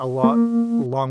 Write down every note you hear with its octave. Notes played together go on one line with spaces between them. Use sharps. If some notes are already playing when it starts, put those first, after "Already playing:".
A#3